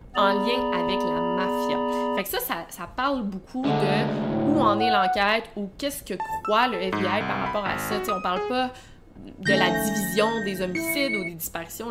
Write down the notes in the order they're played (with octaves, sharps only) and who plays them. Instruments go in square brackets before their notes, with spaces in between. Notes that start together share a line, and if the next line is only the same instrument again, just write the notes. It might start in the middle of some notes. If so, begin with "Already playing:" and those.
[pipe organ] B3 G#4 D5 A#5 B5
[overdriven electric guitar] D2 G#3 [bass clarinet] D3
[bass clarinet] A2
[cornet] F#5
[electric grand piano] A5
E6
A4
G#2
C2
B5
G#1
F#4
D#6
G#4
[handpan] D#3 A3 C#4 [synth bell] G6 A#6
[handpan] E4 [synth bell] C#7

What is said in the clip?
en lien avec la mafia. Fait que ça, ça, ça parle beaucoup de où en est l'enquête ou qu'est-ce que croit le FBI par rapport à ça. T'sais, on parle pas de la division des homicides ou des disparitions.